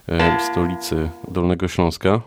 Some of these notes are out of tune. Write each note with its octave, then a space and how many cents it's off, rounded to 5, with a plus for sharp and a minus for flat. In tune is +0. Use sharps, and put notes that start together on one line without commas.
A#3 +35 F4 -40 A5 +0